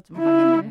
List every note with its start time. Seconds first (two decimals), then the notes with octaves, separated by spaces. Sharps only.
0.18 E4